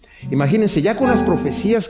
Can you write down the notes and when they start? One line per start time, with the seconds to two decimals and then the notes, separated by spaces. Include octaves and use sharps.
0.22 C3 F#3 A3
1.02 E2 C3 G3 A#3 B3 G4 A4 G#5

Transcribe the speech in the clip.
imagínense ya con las profecías